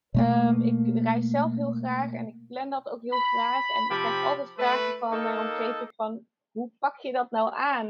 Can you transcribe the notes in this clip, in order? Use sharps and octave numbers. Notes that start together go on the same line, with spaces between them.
B2 A3 A#3
B5
C3 F3 G4 G5 B5
A3 B4
A#3 D#4 A4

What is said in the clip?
Um, ik reis zelf heel graag en ik plan dat ook heel graag. En ik krijg altijd vragen van mijn omgeving van, hoe pak je dat nou aan?